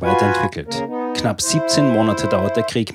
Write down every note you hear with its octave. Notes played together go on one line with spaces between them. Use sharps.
F4 F#4 B4 G#5
C#3 A#3 A#4
B3 D#4
E4 C5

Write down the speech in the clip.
weiterentwickelt. Knapp 17 Monate dauert der Krieg